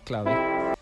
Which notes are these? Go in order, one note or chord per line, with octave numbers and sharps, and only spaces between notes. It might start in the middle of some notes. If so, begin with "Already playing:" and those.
F2 C3 G3 C4 E4